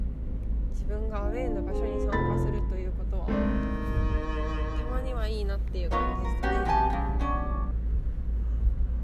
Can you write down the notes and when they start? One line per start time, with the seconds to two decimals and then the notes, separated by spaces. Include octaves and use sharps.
1.21 D4 F4
1.69 D3 C4 G#4
2.12 F1 F#2 F4 B5 A6
3.28 C2 D#3 G#3 A3 C4 D4
5.91 B3 F4 A#4 C#5 D#5
6.24 A#4
6.43 A#3 B3 C#4 F#4 G4
6.65 E2 C3 F#3 G4 G#5 A5
6.90 C#3 G3
7.19 B2 C#4 D5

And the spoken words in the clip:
自分がアウェーの場所に参加するということは。たまにはいいなっていう感じでしたね。